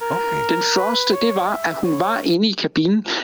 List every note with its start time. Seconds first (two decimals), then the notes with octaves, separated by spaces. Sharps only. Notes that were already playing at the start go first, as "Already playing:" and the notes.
Already playing: A#4
0.79 B4
1.13 C#5
1.48 E5
1.83 C#5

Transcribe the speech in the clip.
Okay. Den første, det var, at hun var inde i kabinen.